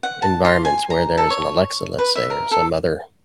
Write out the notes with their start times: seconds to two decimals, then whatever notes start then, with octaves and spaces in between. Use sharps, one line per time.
0.03 F#5
0.22 A5
0.45 F4
0.65 G#5
0.90 A#5
1.17 A4
1.30 C#5
1.98 B4
2.15 E5
2.30 A#4
2.51 A4